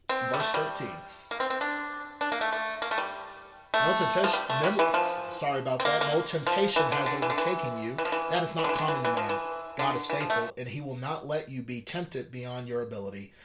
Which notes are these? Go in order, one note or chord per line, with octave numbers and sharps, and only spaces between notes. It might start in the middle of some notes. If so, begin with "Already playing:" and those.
C4
G3
A3
G3
A#3
C4
C4
D4
D4
A#3
A3
A3
A#3
A3
G3
A3
F3
G3
A3
G3
E3
F3
C4
A#3
A#3
F3
E3
D3
D3
E3
D3
E3
E3
F3
E3
E3
D3
E3
D3
E3
E3
F3
E3
D3
E3
F3
A3